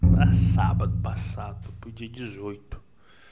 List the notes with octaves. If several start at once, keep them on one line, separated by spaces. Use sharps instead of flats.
A1 F2